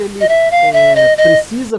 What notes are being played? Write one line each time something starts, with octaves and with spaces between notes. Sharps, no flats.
D#5
E5
F5
E5
D#5
D#5